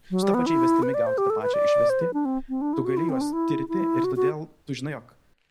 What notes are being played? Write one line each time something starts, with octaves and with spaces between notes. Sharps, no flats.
F#3
G3
B3
E4
B4
D5
C5
G4
A4
B4
D5
C5
B4
D4
C4
C4
D4
E4
F#4
E4
C4
D4
E4
E4
F#4
F#4